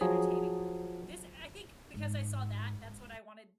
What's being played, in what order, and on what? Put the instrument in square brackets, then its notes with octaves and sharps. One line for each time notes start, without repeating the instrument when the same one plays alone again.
[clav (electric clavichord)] F3 F#3 G#4
[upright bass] G#2